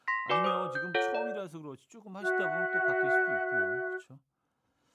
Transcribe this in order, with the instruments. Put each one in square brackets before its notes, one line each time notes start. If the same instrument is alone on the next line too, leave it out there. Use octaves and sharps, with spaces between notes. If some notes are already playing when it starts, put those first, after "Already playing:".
[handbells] C6 A#6 B6
F#4 B4 D5 G#5 D6
C5 D#6
G6
F4 A4 C#5 F#5 G6
D5
[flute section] F#4 E5 F#6